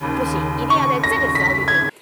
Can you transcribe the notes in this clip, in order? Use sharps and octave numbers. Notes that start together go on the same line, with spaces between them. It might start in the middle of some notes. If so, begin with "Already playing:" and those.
Already playing: D#2 C#3 B5
C#6
A#6
B6
G#6